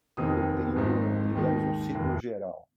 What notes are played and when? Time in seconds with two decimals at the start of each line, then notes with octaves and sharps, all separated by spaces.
0.17 F1 D#2 D#3 C4 D#4 D#6
0.76 G#1 G#2 F3 C4 D#4
1.35 D#2 D#3 G#3 D#4
1.95 F1 D#2 D#3 A#3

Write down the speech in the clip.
eu tenho, digamos, um círculo geral.